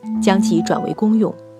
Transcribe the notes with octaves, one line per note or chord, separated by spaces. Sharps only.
A3
A3
F#5
F#5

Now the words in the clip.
将其转为公用，